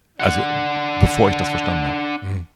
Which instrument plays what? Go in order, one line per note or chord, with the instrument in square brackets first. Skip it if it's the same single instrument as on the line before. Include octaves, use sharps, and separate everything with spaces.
[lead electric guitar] D4 F#5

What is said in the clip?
also bevor ich das verstanden habe. Mhm.